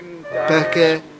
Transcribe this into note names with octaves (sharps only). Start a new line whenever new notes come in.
D5
F2 C3 F3 A3 D#5